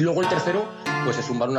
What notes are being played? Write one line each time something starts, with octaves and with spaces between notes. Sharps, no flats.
F#3 A3
D3 F4